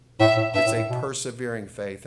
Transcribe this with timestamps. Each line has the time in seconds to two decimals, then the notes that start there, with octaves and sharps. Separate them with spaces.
0.20 A2 E5
0.37 A2
0.54 G2 E5
0.66 A2
0.77 A2
0.89 B2